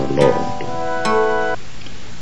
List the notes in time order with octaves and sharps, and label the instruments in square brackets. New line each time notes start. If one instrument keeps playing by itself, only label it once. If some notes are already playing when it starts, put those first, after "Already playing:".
Already playing: [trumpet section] C4 E4 G4
[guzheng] G3 B3
[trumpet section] E4 B4 F#5
[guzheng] A3